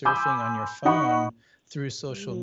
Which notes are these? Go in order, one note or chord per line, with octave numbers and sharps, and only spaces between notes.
G#5 B5 C6 D6 E6 G6
D#4 D#5 F#5 B5 C#6